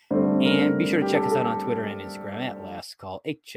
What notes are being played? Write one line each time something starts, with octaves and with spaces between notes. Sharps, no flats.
G2 D3 A3 C4 C5
A#4
G4
A4
A4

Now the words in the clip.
And be sure to check us out on Twitter and Instagram at Last Call H